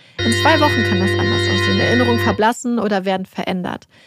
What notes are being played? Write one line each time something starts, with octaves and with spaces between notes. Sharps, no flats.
G2 F4 B4 C6 A#6